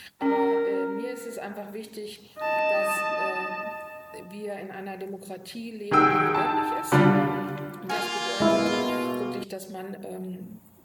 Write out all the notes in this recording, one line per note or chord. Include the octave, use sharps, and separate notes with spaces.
C#4 A#4
D#5 A5
D#3 G#4 F#5 G5 E6
A5
D3 G3 D4 F4
A#3 F4 G#5 F6
B2 G#3 E4